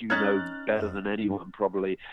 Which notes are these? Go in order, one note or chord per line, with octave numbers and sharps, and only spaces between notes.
C#4 D#4 C#5 F6 F#6 A6